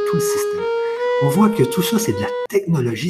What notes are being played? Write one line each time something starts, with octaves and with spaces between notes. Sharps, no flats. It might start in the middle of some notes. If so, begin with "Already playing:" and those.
Already playing: G#4
A#4
B4
A#4
B4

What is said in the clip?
tout le système. On voit que tout ça, c'est de la technologie,